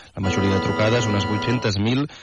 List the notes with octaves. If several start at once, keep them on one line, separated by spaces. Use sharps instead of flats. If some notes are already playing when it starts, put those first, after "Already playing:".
E2 A2 B3 B5 F6